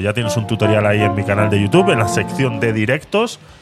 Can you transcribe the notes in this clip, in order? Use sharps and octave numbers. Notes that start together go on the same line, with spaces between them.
F3 D4
A#2
A#2 E4
A#2
C#4 F4
A#2
F3 E4
F3
A#2 F4
A3
F3
F3
C#4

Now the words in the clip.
Ya tienes un tutorial ahí en mi canal de YouTube, en la sección de directos.